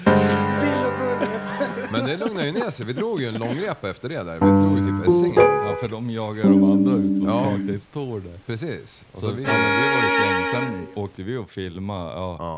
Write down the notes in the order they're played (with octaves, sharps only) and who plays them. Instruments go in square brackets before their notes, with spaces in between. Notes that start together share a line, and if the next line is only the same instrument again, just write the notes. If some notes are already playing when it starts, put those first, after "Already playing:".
[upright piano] G2 D3 G#3 C5
[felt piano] G2
F3
G#4 B4 D7
[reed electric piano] G3 C#4 D4
[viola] C#4 A#4